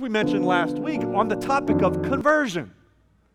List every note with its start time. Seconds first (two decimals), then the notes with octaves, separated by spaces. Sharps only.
0.22 D3 F3 B3
0.95 A#2 F#3 A#3 D4
1.67 F2 D#3 F#3 D4